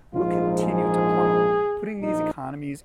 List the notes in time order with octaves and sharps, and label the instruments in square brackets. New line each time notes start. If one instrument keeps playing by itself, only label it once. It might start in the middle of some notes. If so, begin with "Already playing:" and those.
[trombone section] A#1 G#2 F3 F4
G#4
A#1 D#4